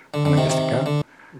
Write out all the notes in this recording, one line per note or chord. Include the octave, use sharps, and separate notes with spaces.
D3
D3
C3 D#3
C3 D#3
D3